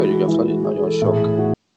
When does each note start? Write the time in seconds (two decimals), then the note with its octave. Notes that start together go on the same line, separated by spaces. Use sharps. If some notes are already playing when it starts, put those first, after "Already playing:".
Already playing: E3 G#3 F#4
0.28 E3 E4
0.46 F#4
0.64 E3 G#4
0.84 A4
1.02 A2 A4
1.06 G#4
1.39 F#4